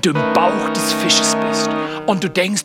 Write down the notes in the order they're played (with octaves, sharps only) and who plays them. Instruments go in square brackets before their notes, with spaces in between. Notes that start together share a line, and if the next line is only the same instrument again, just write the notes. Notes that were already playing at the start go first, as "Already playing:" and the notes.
[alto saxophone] D#3 [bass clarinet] A3 [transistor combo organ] C#4 D#4 A#4 [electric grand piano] B4